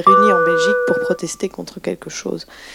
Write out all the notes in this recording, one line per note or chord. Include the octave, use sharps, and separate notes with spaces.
B4 D6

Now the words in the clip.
réunies en Belgique pour protester contre quelque chose.